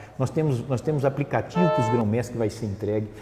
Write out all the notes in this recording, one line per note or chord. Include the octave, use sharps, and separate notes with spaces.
F#3
F4 A4 D#5 E5